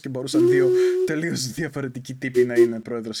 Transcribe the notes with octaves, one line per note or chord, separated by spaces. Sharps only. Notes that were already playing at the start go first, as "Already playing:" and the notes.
D#4
F4
F#4
F#4
F4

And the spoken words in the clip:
και μπορούσαν δύο τελείως διαφορετικοί τύποι να είναι πρόεδρος